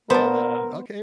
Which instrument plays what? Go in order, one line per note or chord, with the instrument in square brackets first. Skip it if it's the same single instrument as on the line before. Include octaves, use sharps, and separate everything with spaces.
[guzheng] B3 [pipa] D4 C5 [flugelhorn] A#4